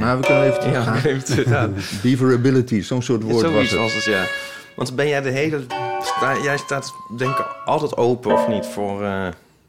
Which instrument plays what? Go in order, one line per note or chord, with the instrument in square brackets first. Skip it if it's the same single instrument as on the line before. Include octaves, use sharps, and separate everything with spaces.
[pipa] F#3 B3 [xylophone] D5 D7
[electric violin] C#5
[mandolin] D4 F#4 G5
B4 G5 G#5 C#6
C6
C#4 C#5 E5 C#6
[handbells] A#3 C5 D5 D#5 A5 B5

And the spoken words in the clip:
Maar we kunnen even teruggaan. Ja. Beaverability, zo'n soort woord Zoiets was het. was het, ja. Want ben jij de hele... Sta, jij staat, denk ik, altijd open of niet voor eh,